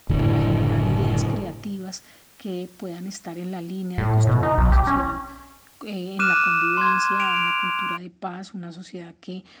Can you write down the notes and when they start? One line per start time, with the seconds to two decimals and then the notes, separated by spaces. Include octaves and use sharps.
0.09 F#1 A2 D3 E3
3.98 A2
4.27 B2
4.43 D#4
4.58 B1
4.72 G4
4.87 C#4
6.19 D6 F6 F#6 D#7 E7
6.77 C6 G#6
7.20 D7 F7